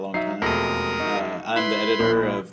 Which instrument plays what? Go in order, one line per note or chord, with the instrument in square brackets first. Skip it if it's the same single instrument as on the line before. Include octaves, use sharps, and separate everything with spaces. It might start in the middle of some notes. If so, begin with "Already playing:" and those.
[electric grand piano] F#3 D#4 [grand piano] E5 C7
[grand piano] E1 A3 A#6 [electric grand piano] F2 G#3 [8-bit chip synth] A#4 D#6
[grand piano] D#4 F#4
[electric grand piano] E4 B4 [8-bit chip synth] B5 C6
[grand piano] A#1 A#2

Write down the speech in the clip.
long time. Uh, I'm the editor of